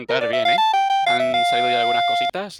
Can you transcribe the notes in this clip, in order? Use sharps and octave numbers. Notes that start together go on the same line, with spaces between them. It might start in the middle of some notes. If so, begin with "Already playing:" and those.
A#4
D5
E5
F5
A5
G5
G5
F5
E5
F5